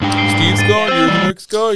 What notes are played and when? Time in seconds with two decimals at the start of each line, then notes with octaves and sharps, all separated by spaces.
0.01 G#2 D4 G5
0.18 C7 D7 G7
0.58 A6 D#7
0.88 C4 C5 E6
1.08 E3 G3 D5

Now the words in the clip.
Steve's gone, Yeah. you're the next guy.